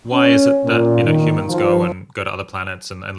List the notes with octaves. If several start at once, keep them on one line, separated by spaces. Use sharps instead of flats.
C#4
A#2
D#3
F3